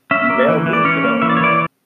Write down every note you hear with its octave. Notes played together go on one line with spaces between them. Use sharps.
C#4 E5
A#3
E3
E3
D5
C#4 C#5
A#3
E3 E5
D5
C#5
E3 D5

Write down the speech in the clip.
email me. You know,